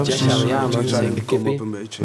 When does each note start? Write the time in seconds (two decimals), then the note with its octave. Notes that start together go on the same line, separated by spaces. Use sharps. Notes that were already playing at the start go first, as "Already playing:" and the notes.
0.17 C3
0.56 C3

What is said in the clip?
Jesha, Precies. ja, man, Die zijn kom op een beetje.